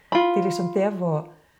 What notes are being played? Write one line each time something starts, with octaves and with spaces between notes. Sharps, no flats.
F4 B5